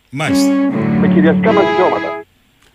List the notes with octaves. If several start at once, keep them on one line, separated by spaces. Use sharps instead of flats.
G3 C#4
F#2 A2 D3 F#3 G3
E4 G#4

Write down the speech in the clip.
Μάλιστα. Με κυριαρχικά μας δικαιώματα.